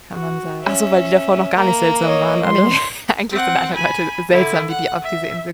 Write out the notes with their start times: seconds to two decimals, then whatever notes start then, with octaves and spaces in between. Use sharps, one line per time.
0.13 F#4
0.64 C#4 E5
1.55 A#3 A#5
2.04 C#5 D#5
2.44 C6
3.31 C4 F#5
3.73 G#5 B5
4.30 D3 E4
4.69 F#5
5.02 E5